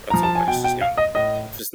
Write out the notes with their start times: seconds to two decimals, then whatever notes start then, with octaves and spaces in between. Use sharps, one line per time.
0.10 F3 A#5
0.23 A5
0.35 G#5
0.48 B2 G5
0.64 G5
0.81 F5
0.98 D#5
1.15 A2 D#5